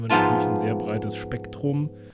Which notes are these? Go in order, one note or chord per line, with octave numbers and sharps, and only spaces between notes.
G#2 F3 B3 F4 A5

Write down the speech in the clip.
wir natürlich ein sehr breites Spektrum,